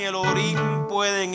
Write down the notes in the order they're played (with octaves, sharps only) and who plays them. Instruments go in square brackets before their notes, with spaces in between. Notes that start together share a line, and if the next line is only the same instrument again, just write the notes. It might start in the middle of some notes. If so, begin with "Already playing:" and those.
[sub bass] D3 [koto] A3 D4 B4
[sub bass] D3
E3
[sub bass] D3 [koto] A3 D4 B4